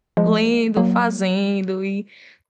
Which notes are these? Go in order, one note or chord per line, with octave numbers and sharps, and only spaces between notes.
F3 G#3
F#3 A#3